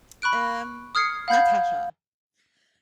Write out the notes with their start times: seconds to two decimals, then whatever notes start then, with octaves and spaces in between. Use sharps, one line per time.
0.22 B5 C#6 F#6 D7
0.95 D#6 F6 G#6 C7 C#7
1.28 F5 F#5 B5 G6 G#6